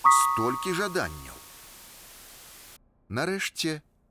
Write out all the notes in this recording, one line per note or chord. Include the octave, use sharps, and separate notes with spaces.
A#5 C#6 D#6 B6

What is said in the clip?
столькі жаданняў. Нарэшце,